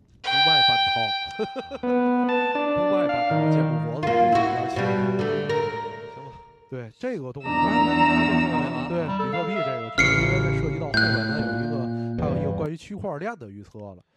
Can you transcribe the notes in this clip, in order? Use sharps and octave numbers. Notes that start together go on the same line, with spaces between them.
G5
B3
A5
D4
F5
D#3
A#3 F4
E4 F#4
B2 G3
D3 A3
A#4
E2 D4 D#4 A#5 E6
G3
A4
F5
E5
A1 C#3 F6 C7 C#7
A2 F#6 G6
A#2
E2 G2